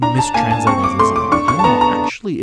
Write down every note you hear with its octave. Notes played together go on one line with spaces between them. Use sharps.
D4 A#5
A5
A#3 G#5
A5
C4 C#6
D6
A3 C6
D6
D4 C#6
C#6
A5
B3 A#5
A#5